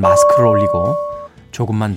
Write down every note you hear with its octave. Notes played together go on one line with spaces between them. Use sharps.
D5 C#6